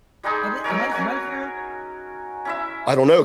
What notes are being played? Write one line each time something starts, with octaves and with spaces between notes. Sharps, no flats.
G3 G#3 D#4 G#4
F#3 C#4 A#4 C#5
F#4 C#5 G#5
C#4 E4 E5